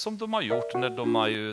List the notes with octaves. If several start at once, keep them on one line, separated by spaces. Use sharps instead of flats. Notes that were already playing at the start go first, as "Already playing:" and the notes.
A#4 D5 E5
F#4 F#5
D4 F4 C#6